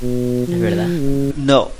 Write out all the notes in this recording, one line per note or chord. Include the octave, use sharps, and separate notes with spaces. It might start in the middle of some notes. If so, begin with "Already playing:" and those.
Already playing: B2
F3
C#3